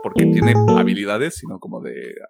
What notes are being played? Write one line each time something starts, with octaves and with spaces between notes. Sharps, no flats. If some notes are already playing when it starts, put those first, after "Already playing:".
Already playing: A4
E3 G3 A#3
A2 G#4
G#4
F#3 A#3 A4